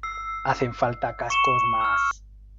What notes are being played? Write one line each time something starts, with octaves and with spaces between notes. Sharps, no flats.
E6 C7
C#6 C#7 E7 G7
E6 F6